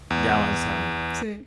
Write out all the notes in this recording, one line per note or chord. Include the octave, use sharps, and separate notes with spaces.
E2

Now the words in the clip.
ya avanzamos. Sí.